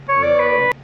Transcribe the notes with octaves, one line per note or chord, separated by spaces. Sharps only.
C#5
D5
B4